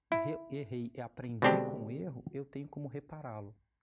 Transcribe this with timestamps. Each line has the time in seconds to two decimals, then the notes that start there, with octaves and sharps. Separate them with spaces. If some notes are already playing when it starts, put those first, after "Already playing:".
0.12 E4
1.42 B2 D3 G#3 C4 D4 G4